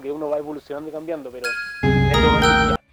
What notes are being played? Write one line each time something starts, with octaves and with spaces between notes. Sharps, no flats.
F6 G#6 D#7
C2 F#2 C4 G#4
A1 D#2 G#3 A#4 A#5 D#6
A#4 G5 E6 F#6